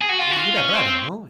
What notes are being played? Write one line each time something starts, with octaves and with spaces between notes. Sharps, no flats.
G#4
F#4
F4
F#4
F4
C#4
C4